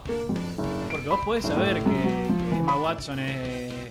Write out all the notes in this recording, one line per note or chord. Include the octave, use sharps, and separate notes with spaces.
A#3
F2
F#1
D7
B5
F#1
A2
F#2
F#3
F3
E3
B5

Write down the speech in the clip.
Porque vos podés saber que, que Emma Watson es